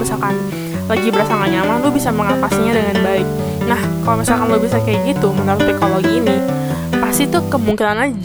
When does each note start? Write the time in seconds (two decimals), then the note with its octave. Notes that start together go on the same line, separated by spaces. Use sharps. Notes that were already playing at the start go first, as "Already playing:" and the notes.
Already playing: C3 F#4
0.09 D2
0.30 G3
0.52 E3
0.74 F#2
0.97 G3 F#4
1.13 A4
1.19 D3
1.30 F#4
1.41 E2
1.47 E4
1.63 G3 D4
1.84 B2
2.07 E2
2.29 G3 C4
2.50 D3 G3
2.73 F#2 A3
2.95 G3 A3
3.17 D3
3.39 F#2
3.61 G3
3.83 E3
4.05 A2
4.27 A2 B3
4.49 F#3
4.72 A2
4.93 F#3
5.16 D3
5.37 G2
5.60 G3 D4
5.81 E3 E4
6.04 F#2 E4
6.26 F#3 C4
6.48 D3
6.70 E2
6.93 G3 B3
7.14 E3
7.36 G2